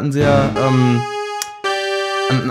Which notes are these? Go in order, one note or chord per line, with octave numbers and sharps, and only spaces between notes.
G#1 A2
G#4
G4 D5 G6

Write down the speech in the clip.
ein sehr, ähm, ein